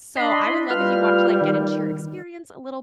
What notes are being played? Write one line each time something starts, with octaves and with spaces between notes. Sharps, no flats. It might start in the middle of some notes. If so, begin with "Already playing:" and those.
D4 D#5 B5 C6
E4
G3 F4 B4 F6
D#3